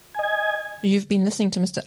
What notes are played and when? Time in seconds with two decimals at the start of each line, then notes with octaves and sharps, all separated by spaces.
0.15 G#5
0.19 D#5
0.23 G#6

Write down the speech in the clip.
You've been listening to Mr.